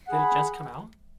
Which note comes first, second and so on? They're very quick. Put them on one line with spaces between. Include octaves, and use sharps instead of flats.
F#5 G#4 B5